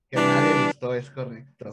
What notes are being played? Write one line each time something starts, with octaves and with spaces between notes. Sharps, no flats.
E3 G3 D4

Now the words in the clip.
Que a nadie gustó, es correcto.